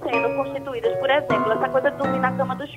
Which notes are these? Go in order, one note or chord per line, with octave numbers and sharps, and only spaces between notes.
C#3 A#4 C#5 A#5 D6 D#7
F#4 C#5
E3 B3 E5 C6 C#6 F6
B1 C5 G5 E6 A#6